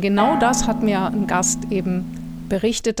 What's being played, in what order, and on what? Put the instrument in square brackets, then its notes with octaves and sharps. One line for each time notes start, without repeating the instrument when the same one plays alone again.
[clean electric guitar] E2 A3 A4 E5 G#5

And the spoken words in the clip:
genau das hat mir ein Gast eben berichtet,